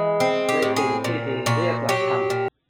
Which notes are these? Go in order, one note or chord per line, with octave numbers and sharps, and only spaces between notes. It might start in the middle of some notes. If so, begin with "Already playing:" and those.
Already playing: E3 G#3
C4
G4
A2
G#4
A#2
A#2 F#4
F#3 G4
A#2